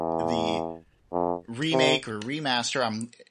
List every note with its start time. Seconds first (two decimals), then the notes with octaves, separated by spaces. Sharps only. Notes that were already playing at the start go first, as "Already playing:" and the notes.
Already playing: E2
1.13 F2
1.73 C3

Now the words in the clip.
the remake or remaster I'm